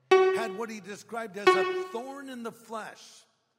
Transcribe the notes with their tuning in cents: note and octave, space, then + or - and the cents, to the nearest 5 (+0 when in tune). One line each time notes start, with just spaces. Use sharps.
F#4 +30
F#4 -5